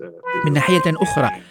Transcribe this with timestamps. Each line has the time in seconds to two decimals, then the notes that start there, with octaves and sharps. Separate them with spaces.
0.25 B4
0.57 C5
0.97 G#5